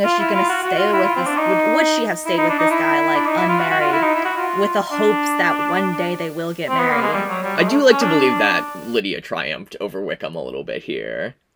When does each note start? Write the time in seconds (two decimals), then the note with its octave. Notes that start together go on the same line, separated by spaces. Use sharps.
0.04 F4
0.20 E4
0.34 F4
0.49 F#4
0.63 F#4
0.78 F4
0.93 E4
1.04 F4
1.16 C4
1.27 D4
1.37 D#4
2.26 E4
2.38 D#4
2.49 D4
2.59 D#4
2.71 E4
3.15 D4
3.27 D#4
3.38 E4
3.49 F4
3.60 F#4
3.70 F#4
3.81 F4
3.92 E4
4.03 D#4
4.15 E4
4.25 F#4
4.37 F4
4.92 D4
6.69 C4
6.80 B3
6.91 A#3
7.02 G#3
7.13 G3
7.29 F#3
7.43 G3
7.58 G#3
7.68 A3
7.91 C#4
8.02 D4